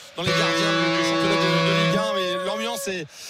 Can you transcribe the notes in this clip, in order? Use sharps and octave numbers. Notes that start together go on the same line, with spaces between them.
E3 C#5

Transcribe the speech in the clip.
dans les gardiens du, du championnat de, de Ligue 1. Mais l'ambiance est,